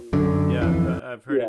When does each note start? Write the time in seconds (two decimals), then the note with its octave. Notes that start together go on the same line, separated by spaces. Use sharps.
0.13 F#2 D3
0.61 F2 E3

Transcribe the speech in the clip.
Um, Yeah, I've heard Yeah.